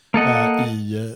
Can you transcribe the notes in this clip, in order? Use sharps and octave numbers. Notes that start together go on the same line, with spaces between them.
A#3 A4 D#5 F#5